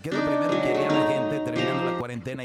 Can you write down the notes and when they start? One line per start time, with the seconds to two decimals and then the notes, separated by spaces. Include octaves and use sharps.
0.11 D4 D#4 D6
0.49 F#3 G#3
0.74 A3
0.90 D#4 A#5
1.56 F3 G4 C5 A#5